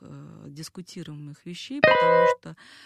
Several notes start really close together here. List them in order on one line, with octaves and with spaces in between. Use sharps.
D#5 C5 B5 B4